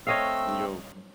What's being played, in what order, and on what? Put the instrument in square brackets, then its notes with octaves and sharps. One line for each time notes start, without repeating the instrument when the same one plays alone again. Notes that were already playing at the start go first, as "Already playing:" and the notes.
[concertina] A3 C4 E6 [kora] C#5 D#5 F5